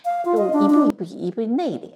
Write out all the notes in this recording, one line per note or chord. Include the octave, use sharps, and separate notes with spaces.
F5
F4
D#5
D4
D4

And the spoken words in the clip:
就一步一步一步内敛。